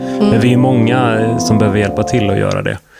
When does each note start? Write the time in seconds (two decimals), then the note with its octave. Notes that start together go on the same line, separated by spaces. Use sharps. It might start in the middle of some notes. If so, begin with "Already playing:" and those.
Already playing: C3 G3 C4 F4
0.42 A2 G3 D4
1.07 F2 E3 B3 F4
1.72 D2 D3 F3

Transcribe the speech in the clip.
Men vi är många eh, som behöver hjälpa till att göra det.